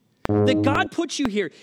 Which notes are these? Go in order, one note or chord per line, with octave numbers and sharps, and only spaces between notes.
G#2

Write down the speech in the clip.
That God put you here.